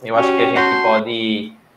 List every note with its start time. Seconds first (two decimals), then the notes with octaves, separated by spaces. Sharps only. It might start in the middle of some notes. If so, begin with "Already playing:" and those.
0.16 C#4 F#4 G4 G5
0.56 F#4 A5 C6 G6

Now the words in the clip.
Eu acho que a gente pode